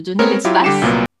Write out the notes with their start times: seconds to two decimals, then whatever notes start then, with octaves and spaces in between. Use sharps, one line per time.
0.19 G#3 B3 C4 A#4 C#5
0.44 F#3 E4 F4 G4
0.64 D3 G3 G4 C7 C#7 E7
0.82 C2 A#2 F#3 A#3 B3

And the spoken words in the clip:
donner l'espace.